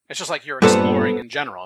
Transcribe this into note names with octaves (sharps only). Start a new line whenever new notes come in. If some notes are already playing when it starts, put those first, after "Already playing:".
G2 A#2 B3 A4 C5